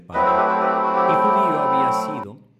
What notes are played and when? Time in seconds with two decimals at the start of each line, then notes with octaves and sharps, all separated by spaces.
0.14 F#3 A3 C4 E4 B4 D#5
0.26 A4 C5
0.37 G4 B4
0.49 A4 C5
0.61 G4 B4
0.72 G4
0.84 F#4
0.96 G4
1.07 G5